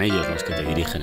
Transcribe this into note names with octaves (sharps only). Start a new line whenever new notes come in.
F4 G4 E5 F6
G3 C5 D5
A#4 B4
D#2 E3 C#5 E5 A6
D3 E3 B3
A#3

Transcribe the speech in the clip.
ellos los que te dirigen